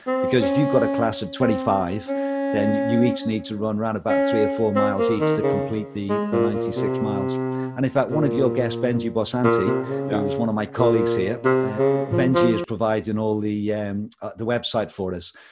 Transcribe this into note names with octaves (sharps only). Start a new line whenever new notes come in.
C4
C#4
C4
C#4
C#4
C4
A#3
D#3
C#3
G#3
A#2
A#2
C3
A#2
A#2
C3
C#3
A#2
C3
C#3
F3
F3